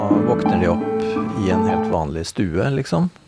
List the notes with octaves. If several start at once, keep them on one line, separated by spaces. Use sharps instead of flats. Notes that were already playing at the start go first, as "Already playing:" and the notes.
Already playing: G2 D5
E3 A3
A2 G5
A3
A2 D6
A3 A5
G5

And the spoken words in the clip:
våkner de opp i en helt vanlig stue, liksom.